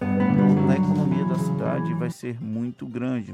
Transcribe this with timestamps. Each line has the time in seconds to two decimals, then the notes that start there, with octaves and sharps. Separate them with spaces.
0.01 G2 B3
0.20 B3
0.29 D3
0.38 G3
0.56 G2 F#3
0.83 D3
1.11 E3
1.39 C#3
1.65 E3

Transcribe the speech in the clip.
no, na economia da cidade vai ser muito grande.